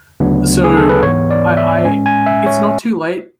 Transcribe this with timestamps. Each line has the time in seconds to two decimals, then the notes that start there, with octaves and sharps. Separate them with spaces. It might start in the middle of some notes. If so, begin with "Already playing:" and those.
0.20 D2 C#3 F#3 B3 D4
0.64 G#4
0.77 A4
0.89 B4
1.02 G#2 E3 B3 C#5
1.31 D5
1.57 E5
1.85 A2 G#3 C#4 G#5
2.06 G#5
2.26 E5
2.46 C#5